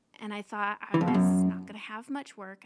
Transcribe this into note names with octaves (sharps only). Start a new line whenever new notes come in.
E3
F2
B2
F#2